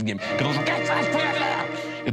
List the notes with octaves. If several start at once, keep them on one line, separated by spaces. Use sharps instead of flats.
B2 E3 D#4 A#4 D5 F5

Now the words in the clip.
гневом. Когда он Я